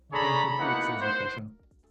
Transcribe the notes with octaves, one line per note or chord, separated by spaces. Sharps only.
D4 G#4 A4 C#5 A#5 B5
A#3 B3 D#4 E4 F#5
C5